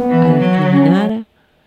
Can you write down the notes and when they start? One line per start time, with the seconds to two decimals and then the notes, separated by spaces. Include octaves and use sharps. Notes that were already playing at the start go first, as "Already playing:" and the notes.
Already playing: B3
0.09 E3
0.40 F#3
0.71 C#4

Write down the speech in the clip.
a discriminar,